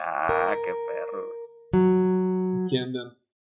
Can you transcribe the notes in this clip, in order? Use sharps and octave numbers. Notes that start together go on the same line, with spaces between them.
A#4
F#3